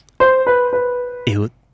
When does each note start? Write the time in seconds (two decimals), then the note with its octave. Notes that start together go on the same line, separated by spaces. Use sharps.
0.20 C5
0.47 B4
0.73 B4